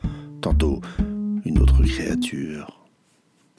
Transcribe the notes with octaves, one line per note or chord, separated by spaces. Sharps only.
D3
D2
F3
G#3
C2
E4
B3